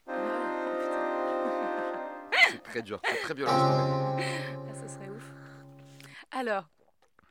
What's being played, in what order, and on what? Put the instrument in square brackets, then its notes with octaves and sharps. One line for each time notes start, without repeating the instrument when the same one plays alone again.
[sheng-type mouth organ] C4 D4 D#4 F4 G4 C5
[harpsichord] C#2 C3 G#3 C4 G4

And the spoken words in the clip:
Ah ouais, oh putain, C'est très dur, c'est très violent ce qu'on a dit. ah, ça serait ouf. Alors,